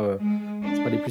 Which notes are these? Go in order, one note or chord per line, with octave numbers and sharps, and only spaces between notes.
G#3
D4